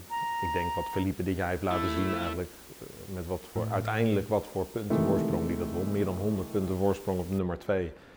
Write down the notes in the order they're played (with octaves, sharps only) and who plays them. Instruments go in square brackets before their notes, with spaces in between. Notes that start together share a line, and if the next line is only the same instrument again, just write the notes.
[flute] A#5
[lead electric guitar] A3 [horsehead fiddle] E4
[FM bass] A2
[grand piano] C3 D#3 E3 G#3 A3